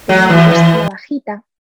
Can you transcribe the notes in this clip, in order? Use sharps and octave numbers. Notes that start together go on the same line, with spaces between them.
F#3
E3
E3